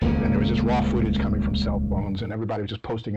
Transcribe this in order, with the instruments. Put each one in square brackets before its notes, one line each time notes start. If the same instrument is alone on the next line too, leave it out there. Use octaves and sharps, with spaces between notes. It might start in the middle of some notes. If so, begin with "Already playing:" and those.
[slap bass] D#1 C#2 C#3 A#3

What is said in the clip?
and there was just raw footage coming from cell phones, and everybody was just posting